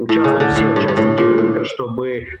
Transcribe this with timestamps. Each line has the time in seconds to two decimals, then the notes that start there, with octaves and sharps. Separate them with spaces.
0.09 A2
0.24 C#3
0.40 D3
0.56 A2
0.76 G2
0.88 G2
0.97 A2
1.18 A#2
1.38 A2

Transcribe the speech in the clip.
участвуют все участники рынка, чтобы,